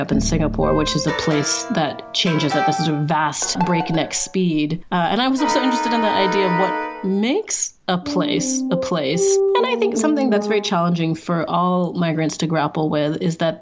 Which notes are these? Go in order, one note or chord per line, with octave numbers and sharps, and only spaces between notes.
D1 A3
C5
A4 B4 D5 A#5
A#3 E4 D5
C#4 E4 C5
G4 A4 D5 G5
F#3
A5
F#5
C#5
A#3 D#4 A4 B4
D4
C4
C5
G4
A#3
A3
G#3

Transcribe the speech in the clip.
up in Singapore, which is a place that changes at this sort of vast breakneck speed. Uh, and I was also interested in that idea of what makes a place a place. And I think something that's very challenging for all migrants to grapple with is that